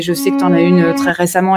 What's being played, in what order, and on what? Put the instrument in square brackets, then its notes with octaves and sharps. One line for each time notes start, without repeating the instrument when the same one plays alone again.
[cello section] C#4